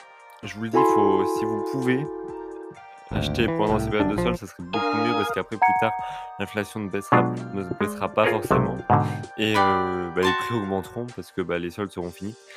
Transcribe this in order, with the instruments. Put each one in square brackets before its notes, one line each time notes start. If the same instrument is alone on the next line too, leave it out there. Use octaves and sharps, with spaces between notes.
[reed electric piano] E4 F#4 A4 G#5 B5 C6
[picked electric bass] G#1 D2
E3
C2 A2
G1 F#2 D4
A#1 F3
[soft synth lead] D4 [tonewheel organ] A#4 F5 [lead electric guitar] G#5 [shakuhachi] D#6
[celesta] F#5 A#5 G#6 C#7
[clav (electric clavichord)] B2 F#3 G#3 B3 D4 F4
G#3
F4 G#4 A#4 B4 C#5 D#5
B1 C3 F#3 A5
G#2 B2 D3
[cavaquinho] G4 D5 F#5 B5
F#4 A5 C6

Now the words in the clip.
je vous le dis, faut si vous pouvez Acheter pendant ces périodes de soldes, ça serait beaucoup mieux parce qu'après plus tard, l'inflation ne baissera ne baissera pas forcément et bah, les prix augmenteront parce que, bah, les soldes seront finis.